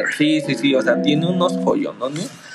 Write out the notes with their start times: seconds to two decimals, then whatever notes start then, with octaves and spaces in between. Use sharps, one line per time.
0.21 D#4 C#5 D5
0.44 G#3 A#3 B3 E4 F4 A4
0.85 F#3 G3 C4 B4 E5 F5